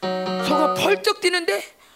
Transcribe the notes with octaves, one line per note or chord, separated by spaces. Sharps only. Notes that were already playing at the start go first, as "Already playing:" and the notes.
F#3 D#4
F#3 D#4
A#3
F#3 B3